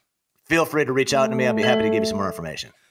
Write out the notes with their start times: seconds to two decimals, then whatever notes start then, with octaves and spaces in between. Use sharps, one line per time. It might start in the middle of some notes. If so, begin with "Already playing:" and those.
1.11 A3
1.63 A4 E5 G#6